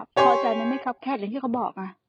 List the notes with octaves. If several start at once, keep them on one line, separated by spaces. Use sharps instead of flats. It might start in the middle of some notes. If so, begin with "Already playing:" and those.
G4 C#5 G#5 C6 C#6